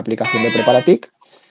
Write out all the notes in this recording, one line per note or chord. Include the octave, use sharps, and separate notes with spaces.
F#4
E4
D#4